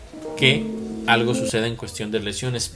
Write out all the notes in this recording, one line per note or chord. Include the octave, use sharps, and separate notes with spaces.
D#4
A#4
A3
C4
F#4
E4
A3
C4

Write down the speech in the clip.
que algo suceda en cuestión de lesiones.